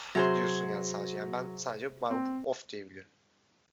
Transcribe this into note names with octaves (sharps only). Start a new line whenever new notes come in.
C3 F#3 G#4 C5
C4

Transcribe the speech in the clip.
diyorsun yani sadece. Yani ben sadece off diyebiliyorum.